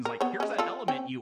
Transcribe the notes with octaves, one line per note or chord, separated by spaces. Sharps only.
A#4
B3 C#5
G#3 C#4
F4 A4
C4 C#4 G5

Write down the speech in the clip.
is like, here's that element you